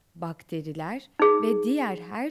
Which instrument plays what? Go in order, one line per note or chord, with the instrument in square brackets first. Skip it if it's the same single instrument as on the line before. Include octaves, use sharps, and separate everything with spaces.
[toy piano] D#4 G#4